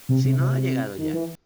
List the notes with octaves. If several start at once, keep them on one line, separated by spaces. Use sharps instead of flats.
C3
C3
C3
D#3
E3